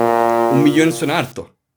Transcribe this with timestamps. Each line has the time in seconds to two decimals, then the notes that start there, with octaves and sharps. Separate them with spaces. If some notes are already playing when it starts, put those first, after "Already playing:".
Already playing: A#2